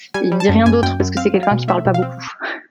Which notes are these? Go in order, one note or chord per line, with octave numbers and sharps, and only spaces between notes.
G3 G#5
G3
A5
F#2
F#2 G#5
F#2 G5
F#2
C4 F5
F#3
F5
B2
A3 E5
B2
F5
C4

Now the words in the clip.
Et il me dit rien d'autre parce que c'est quelqu'un qui parle pas beaucoup.